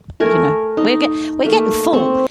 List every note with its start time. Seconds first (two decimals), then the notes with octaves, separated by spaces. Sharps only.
0.20 A3 A#4 G#5
0.77 D#4
1.45 A3 A#3
1.93 C4 C#6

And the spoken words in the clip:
you know we're get, we're getting full